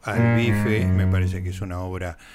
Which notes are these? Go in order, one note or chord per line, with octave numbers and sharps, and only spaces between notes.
A#2
G#2
F#2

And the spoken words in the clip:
al bife. Me parece que es una obra